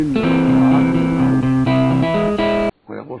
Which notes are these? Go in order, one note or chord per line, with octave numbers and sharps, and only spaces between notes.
A3
E3 C4
C3
E3
E3
C3
C3
C3 E4
E3
E4
G#3
G#3 E4